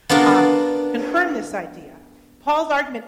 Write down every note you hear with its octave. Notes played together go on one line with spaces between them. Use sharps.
B3 D4 F4 A#4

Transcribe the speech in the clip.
um, confirmed this idea. Paul's argument